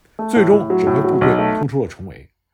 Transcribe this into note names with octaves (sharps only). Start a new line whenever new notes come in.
A3
A2
A2
F#3
A2
F#3
B1
A3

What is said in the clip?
最终指挥部队突出了重围，